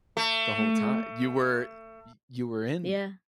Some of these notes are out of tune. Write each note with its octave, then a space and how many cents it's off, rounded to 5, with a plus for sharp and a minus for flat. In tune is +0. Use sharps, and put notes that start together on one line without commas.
A3 +30